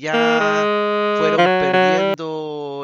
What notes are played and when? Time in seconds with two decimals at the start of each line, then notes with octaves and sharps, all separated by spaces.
0.14 A#3
0.40 G#3
1.38 F3
1.46 F#3
1.73 F#3
1.98 G3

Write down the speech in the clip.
ya fueron perdiendo